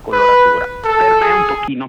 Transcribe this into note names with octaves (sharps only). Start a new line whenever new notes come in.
B4
A4
G#4